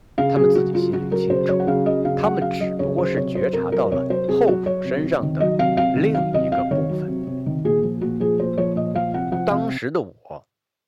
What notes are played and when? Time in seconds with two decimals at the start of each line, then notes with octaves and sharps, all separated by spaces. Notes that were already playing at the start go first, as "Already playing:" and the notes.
0.18 C#3 F5
0.36 F#3 G#4
0.55 C#3 F#4
0.74 F#3 F4
0.92 C#3 F#4
1.11 F#3 A#4
1.30 C#3 C5
1.48 F#3 C#5
1.59 F#5
1.67 C#3 F5
1.86 F#3 D#5
2.05 C#3 F5
2.23 F#3 F#5
2.41 C#3 F5
2.60 F#3 D#5
2.79 C#3 C#5
2.98 F#3 C5
3.16 C3 C#5
3.35 F#3 C5
3.53 C3 A#4
3.72 F#3 A#4
3.91 C3 C#5
4.10 F#3 C5
4.28 C3 G#4
4.47 F#3 F#4
4.66 F#3 C#5
4.85 C3
5.03 C3
5.22 D#3
5.40 F#3 D#5
5.59 C3 F5
5.77 C3 F5
5.96 D#3
6.15 F#3 F5
6.33 C3 D#5
6.52 C3 F5
6.71 D#3 C#5
6.89 F#3
7.08 C3
7.27 C3
7.46 D#3
7.65 A#2 G#4
7.83 F3
8.01 A#2 F#4
8.20 F3 G#4
8.39 A#2 C5
8.58 F3 C#5
8.76 A#2 D#5
8.95 F3 F5
9.14 C3 F#5
9.32 F3 F#5
9.50 C3 F5